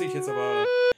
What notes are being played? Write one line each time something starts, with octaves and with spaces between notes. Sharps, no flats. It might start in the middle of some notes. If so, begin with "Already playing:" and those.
Already playing: F#4
G#4
B4